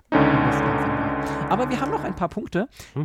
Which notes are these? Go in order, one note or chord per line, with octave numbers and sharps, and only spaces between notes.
C#2 D3 C#4 D#4